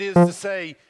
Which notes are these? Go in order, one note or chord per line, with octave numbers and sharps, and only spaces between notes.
F3